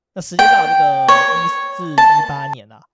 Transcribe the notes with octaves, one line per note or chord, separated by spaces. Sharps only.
G5
C#5
A5